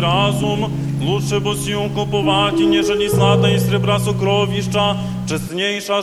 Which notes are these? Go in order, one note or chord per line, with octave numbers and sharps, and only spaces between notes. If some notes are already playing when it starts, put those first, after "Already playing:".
Already playing: C#3 E3 G#3
B3
C#4
D#4
E4
G#4
G#4
B2 F#3 A#4
A#4
B4
B4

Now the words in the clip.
разум, лучше бы сию куповать, нежели злата и сребра сокровища, честнейша